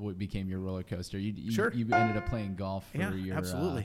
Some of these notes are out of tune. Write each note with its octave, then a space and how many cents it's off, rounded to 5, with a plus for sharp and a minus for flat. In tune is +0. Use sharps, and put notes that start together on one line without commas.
F4 +0 F5 +30